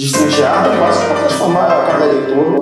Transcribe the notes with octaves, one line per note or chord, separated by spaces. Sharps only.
G2 F3 A3 C5
D5
D5
D#5
G2 F3 A3 D5
D5
A#4
D5
C3 G3 D5
D5
C5
C3 G3 D5
D5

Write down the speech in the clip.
difundir arma é quase para transformar cada eleitor